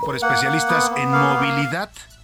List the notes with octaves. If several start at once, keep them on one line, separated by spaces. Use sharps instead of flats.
A#3 F#5
A#3
B3
B3
A#3 F5
A#3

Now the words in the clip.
por especialistas en movilidad